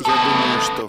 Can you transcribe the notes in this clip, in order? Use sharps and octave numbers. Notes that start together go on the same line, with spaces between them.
B3 A4